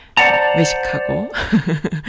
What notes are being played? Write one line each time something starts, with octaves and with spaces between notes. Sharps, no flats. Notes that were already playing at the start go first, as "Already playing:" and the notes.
C5 D5 E5 F#5 A5 A#5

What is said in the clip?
어, 외식하고